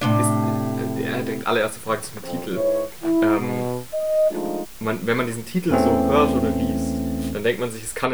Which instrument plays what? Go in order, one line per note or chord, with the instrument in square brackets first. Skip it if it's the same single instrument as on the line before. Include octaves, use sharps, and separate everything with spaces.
[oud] A2 C3 D4
[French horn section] F2 C4
G#2 E4 B4 C#5
E4
B2
D#5
F3 G#3 A3 D4 D#4 F4
[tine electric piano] E2 E3 A3 C4 C#4